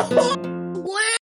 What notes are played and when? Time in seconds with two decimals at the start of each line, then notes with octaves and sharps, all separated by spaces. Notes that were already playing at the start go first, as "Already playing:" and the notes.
Already playing: F#2
0.11 F3 B3
0.44 F2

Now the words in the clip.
Güey,